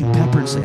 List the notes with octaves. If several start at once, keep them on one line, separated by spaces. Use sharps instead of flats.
A#2
B2
C#3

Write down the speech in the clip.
in pepper and say,